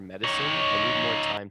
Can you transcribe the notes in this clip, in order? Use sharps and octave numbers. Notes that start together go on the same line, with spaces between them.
D#4 C#5